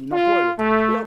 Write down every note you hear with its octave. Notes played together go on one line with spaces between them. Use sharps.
F4
A3